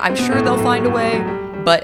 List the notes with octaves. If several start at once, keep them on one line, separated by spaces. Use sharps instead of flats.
C4
B2 B3
A2 A3
F#3
A2 A3
G3
A2 A3
G3
F#3
G3
G3